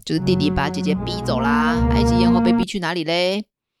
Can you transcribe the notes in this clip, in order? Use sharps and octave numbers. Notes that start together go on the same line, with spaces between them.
F#1 F#2 C#3 F#3
B1 B2 G#3
A#3
C#2 B2